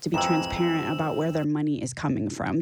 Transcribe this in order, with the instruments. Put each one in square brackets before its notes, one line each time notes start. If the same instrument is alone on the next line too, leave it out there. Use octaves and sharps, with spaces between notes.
[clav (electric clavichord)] F2 E3 G#3 [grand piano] G5 A#5 [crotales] E6 E7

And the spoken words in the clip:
to be transparent about where their money is coming from.